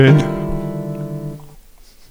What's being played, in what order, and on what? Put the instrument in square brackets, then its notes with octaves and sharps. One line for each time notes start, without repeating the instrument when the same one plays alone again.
[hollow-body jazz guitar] D3 D#3 G3 E4 F4 A#4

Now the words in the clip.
ein.